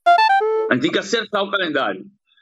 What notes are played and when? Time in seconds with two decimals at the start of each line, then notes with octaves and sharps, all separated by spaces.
0.06 F5
0.18 A5
0.29 G5
0.41 A4